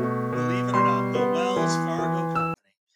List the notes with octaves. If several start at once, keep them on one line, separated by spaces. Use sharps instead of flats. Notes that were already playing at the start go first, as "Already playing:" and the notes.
Already playing: B2 A3
B2
G3 C6
B3
E3
E3
E6